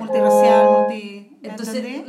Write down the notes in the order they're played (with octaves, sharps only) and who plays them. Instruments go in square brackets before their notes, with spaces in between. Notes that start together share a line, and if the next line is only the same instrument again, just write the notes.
[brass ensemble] G#3 C5 G#5